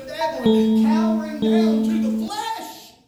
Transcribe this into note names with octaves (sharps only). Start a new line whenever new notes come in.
A#5
A3
A3